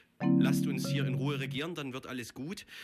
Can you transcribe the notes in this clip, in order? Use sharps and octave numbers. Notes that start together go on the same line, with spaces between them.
D3 F#3 A#3 C4 E4
C#3